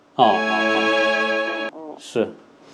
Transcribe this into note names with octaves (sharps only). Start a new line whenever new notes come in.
A3 E4 C#5 G#5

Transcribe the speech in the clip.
哦哦哦，嗯嗯，是